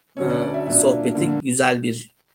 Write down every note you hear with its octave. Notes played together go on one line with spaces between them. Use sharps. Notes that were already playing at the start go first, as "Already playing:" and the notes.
D2 D3 F#3 C#4 C#5
D5
D5
E5
A#2 F#3 A#3 D4 E5
D3 A#3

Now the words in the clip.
e, sohbeti güzel bir